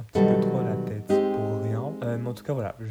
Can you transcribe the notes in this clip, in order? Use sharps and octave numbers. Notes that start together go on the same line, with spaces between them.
B2 D#3 F#3 G3 A4
G#3 C4 D#4 G4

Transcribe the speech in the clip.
un petit peu trop la tête pour rien. Euh, mais en tout cas voilà je